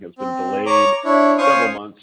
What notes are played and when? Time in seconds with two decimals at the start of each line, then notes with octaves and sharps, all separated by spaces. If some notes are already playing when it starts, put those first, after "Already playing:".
0.18 C4
0.66 C#5 A#5 D6
1.04 D4 E4 C#5
1.38 C#4 C5 C#5 F5 C#6 D#6